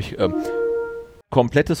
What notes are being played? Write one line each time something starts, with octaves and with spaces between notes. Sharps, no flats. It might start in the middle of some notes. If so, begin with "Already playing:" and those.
D#4
F4
A#4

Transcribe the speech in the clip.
ich äh, komplettes